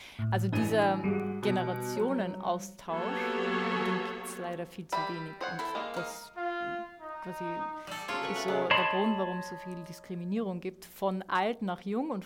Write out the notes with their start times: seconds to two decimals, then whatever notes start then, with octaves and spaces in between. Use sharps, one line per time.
0.19 A2
0.53 A1 E3 D4 D#7
1.04 G#2 G3 F#4
1.43 B2
1.96 F#3
2.89 F#3 A#3 B3 G4 A4 C#5
4.92 G3 E5 B5
5.41 C5 C#5 F#5
5.59 E4 A4
5.75 G#3 A#3
5.94 D#4 F5
6.37 F4
7.00 D#4
7.87 G3 A4
8.08 F#3 C#4 F4 G#4 C#5
8.22 A4 B4 C#6
8.36 A3 F#5
8.48 C3 G#3 B3 C#4
8.71 C#5 D#5 A5 B5 C6